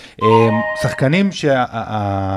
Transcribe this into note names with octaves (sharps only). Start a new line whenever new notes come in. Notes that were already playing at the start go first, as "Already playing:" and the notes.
C6
A#5
G#5
D#5